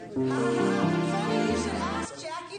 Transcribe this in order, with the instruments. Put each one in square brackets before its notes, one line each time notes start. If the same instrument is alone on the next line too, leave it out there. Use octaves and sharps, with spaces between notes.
[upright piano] C3 [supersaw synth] D4 F4
[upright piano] A#3
G3
[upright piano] E3 [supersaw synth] A#3 D4
[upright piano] D4
A3
[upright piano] E2 [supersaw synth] C4 E4
[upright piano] G3